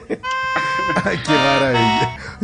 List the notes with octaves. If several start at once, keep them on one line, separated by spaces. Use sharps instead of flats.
C5
D#4 D5 F5
F#4 E5 A#5